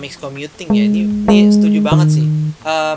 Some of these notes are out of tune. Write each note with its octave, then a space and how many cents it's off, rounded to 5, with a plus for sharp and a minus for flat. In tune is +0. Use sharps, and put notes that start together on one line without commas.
G#3 +5
G#3 +0
D#3 -25